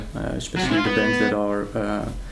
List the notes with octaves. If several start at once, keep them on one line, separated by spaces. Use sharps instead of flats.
F#3
C3
E3
F4
B3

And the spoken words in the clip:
uh, especially the banks that are uh,